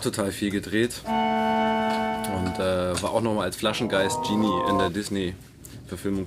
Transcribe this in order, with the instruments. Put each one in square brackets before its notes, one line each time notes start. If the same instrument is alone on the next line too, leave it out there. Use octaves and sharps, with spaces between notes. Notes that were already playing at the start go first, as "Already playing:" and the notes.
[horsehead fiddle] A3 F#5
[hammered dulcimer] E3
B2
D#3
D#4
C3
C4
F4
C#5